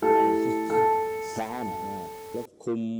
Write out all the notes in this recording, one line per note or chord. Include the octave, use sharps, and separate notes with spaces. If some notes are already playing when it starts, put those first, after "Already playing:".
A3 E4 G4 A4
A4